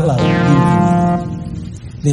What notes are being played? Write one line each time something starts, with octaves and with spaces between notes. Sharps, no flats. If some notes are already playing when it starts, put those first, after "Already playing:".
F1 A#1 D#3 F3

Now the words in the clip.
la bienvenida. De